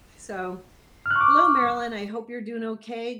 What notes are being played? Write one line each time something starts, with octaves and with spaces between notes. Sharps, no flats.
C#6 D6 F6 F#6